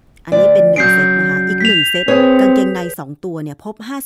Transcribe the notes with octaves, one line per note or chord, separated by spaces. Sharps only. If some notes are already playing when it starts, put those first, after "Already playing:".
D2 D5
C#3 F#3 G6 C7 D7
B6 F7
C4 G#4 B4 C#5